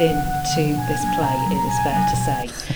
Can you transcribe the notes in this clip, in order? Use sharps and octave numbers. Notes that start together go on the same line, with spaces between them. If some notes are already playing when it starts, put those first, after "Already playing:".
Already playing: F#5
F3 B3 D4
D3
F3 B3 D4
B2 G#5
F#3 A#3 D4
B2 A#5
F#3 A#3 D4
B2 G#5
F#3 A#3 D4
B2 G#5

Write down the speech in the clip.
in to this play, it is fair to say.